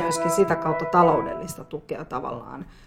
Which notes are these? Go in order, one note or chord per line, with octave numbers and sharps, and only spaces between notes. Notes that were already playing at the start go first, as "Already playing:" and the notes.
Already playing: B4
E4
E4
B4
E5
B4
F#5
E4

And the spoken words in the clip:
myöskin sitä kautta taloudellista tukea tavallaan